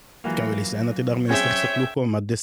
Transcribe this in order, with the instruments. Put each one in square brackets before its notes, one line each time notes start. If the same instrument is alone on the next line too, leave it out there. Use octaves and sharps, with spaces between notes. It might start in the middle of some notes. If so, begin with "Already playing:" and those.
[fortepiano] E3 A#3 [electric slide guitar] F#3 F4
[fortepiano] C4 C#4 G#4 [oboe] C#5 [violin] E5 G5